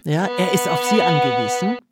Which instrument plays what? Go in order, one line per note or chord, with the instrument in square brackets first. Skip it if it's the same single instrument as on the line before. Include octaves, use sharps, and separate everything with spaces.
[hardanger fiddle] B3